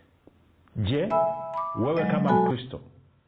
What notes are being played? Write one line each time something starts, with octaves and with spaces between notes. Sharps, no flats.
E5 G#5 B5 E6
B5 D6
F#3 G#3 D#5
F#4 A4 G#5 A5 B5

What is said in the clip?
Je wewe kama mkristo